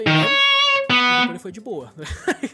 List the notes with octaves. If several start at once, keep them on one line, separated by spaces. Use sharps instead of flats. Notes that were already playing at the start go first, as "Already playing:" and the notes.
D#3
C#5
B3